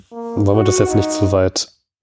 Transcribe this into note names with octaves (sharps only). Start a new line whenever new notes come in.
A#3
F#4
D#4